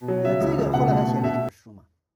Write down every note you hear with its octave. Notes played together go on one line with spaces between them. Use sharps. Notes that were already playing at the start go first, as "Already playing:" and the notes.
Already playing: B2
F#3
C#3 E5
C#2
C#2
B2 F#5
A3
B2
B2 E5